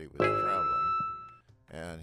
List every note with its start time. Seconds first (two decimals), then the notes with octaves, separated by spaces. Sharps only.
0.20 G#1 E4 G#4 E6